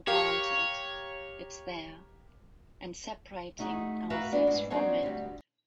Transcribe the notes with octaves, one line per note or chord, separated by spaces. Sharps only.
G4 A#4 C#5 F5
A3 D#4 F#4 G#4
F#4 A#4 B4 E5 F5
B3 D4
F2 G#2
F#3 C4 D4 D#4 C5 C#5
D2 G3